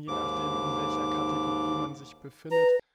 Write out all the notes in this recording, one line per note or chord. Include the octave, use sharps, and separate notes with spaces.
D#2 G#2 D6
B4 A#5